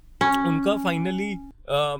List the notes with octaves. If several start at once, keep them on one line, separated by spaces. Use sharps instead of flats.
C#4